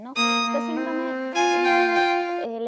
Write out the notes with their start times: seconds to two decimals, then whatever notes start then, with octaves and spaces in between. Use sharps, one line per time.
0.16 A#3 D#6
0.46 A#3
0.76 C4
1.35 F4 G#5
1.65 G5
1.95 G5